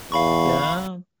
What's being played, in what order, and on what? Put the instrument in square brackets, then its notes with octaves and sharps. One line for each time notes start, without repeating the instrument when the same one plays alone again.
[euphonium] E2 [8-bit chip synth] F5 B5 C#6